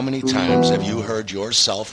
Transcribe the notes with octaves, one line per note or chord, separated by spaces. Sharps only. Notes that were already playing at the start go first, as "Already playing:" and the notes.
C3
E3 B3 F#4 B4
G2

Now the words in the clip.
many times have you heard yourself